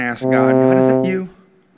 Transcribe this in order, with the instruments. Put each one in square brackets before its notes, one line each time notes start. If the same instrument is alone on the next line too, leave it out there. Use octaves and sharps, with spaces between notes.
[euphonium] C3